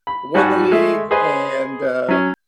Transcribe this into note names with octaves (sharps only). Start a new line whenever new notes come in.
B5
G#2 G3 F#4 F#5 G#5 A5
G#3 A3 E5
G#4 B4 C5 D#5 G#5
F#3 C#4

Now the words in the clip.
won the league, and uh,